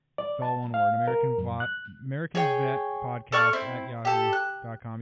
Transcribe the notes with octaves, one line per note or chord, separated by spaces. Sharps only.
D5
A5
F5
A#4
F#2
F#6
G#4 C#5 G5
A4 D5 C#6 F6
C4 E4
G4 A4
F#6